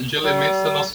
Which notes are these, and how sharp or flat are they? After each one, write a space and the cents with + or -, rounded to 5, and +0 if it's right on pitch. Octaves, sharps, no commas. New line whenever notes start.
G3 -40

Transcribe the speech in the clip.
de elementos da nossa